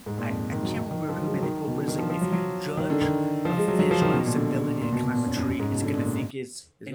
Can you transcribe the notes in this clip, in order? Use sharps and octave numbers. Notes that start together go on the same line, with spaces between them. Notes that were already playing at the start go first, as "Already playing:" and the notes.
G#2
A#2
F2
D#3
F#3
D#3
D#3
F3
F#3
G#3
F#3
D#3
B2
D3
D#3
F3
F3
F#3
F#3
D#3
D3
D#3
F3
G#3
F#3
F#3
F3
D#3
B2
A#2
D3
A#2
B2
B2
A#2
F#2
F#2
F#2
G#2
B2
D3
A#2
A#2